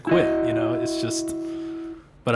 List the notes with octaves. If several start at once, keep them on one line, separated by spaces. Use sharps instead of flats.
E4 F#4 D#5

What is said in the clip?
quit. You know, it's just. But